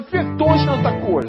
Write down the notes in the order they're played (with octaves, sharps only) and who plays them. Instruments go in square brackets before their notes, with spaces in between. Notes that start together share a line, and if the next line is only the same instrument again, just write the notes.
[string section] G2 D3
F2 D3 A4
A2 E3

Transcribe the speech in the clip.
эффект точно такой